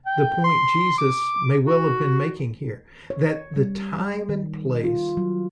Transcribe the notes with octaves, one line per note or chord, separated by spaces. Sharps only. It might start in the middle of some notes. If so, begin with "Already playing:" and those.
G5
C6
D6
F#4
C#5
G3
D#3
F4
F#3